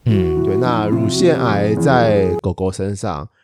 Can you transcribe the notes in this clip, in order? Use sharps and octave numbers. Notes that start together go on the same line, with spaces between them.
E3 F#4
E3
F2 D4
D#4
E4
C3 F4
F#4
C3
G4
F2
G#4
E2
E2